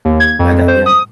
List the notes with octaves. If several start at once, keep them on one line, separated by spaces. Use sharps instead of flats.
D#2
G#6
F2
C5
D#6